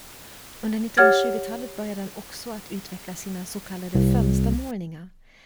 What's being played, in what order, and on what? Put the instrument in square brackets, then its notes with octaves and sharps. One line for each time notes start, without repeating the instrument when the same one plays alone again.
[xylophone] G4 C#5 F#5 F6 G#6 A6
[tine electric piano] C2